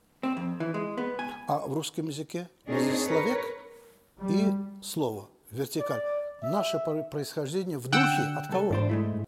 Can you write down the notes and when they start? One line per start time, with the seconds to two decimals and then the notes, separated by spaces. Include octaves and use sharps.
0.23 C4
0.37 F2
0.60 E3
0.74 G#3
0.98 B3
1.19 G#5
2.68 C4 D4 D#4 G#4 A#4 C#5
3.04 A#4 B4 C#5
4.18 G3
5.80 D5
6.43 E5
7.92 D3 F#5 G5 E6
8.49 C2 A4
8.71 E2 G#2 D4 C5
8.89 G#3 A3 E4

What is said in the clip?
А в русском языке вот здесь словек и слово, вертикаль. Наше происхождение в духе от кого?